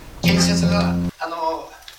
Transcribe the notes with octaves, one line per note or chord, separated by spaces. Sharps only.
F2
F2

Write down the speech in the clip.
建設があの